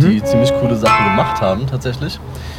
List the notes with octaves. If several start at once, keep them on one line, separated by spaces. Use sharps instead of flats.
C#4 C#5
A3 F4 A5 E6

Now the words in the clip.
die ziemlich coole Sachen gemacht haben tatsächlich.